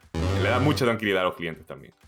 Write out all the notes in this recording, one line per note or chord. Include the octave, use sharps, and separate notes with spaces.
E2
F#2
G2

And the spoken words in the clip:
le da mucha tranquilidad a los clientes también.